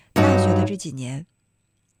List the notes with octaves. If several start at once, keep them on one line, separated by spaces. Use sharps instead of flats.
G2 F#3 D#4